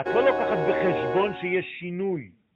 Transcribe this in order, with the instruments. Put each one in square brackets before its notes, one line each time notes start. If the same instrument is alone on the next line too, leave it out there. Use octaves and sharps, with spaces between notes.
[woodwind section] D#2 [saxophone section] A#2 C#4 F#4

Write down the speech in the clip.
את לא לוקחת בחשבון שיש שינוי